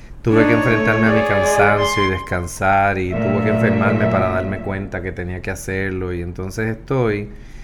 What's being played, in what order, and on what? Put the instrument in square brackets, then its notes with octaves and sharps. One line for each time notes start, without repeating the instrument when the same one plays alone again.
[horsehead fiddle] D4 D#4 [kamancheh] C#5
[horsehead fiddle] A3
G#4 D5
[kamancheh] G#3
C6
[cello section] A#2 F#3 A3 E5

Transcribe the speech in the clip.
tuve que enfrentarme a mi cansancio y descansar y tuve que enfermarme para darme cuenta que tenía que hacerlo y entonces estoy